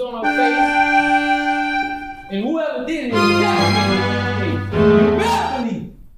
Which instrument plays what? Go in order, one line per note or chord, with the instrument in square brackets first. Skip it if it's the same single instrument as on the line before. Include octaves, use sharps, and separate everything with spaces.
[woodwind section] D4 [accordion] G5
[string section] G#2 F4 C6 D#6
G2 E3 G3 G#5 C7
G2 B3
E2 G#3 A3
G5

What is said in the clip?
on her face. And whoever did it is definitely going to pay. You better believe